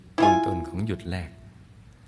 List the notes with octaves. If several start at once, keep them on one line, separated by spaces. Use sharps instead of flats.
E4 F4 G#5